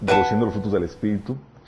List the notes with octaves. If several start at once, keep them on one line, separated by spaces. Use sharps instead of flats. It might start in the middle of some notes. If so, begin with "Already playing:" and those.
B4 E5 F#5 A5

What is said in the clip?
produciendo los frutos del Espíritu.